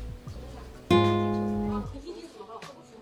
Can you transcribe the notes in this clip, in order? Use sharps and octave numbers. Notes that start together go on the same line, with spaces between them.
G#2 G#3 F4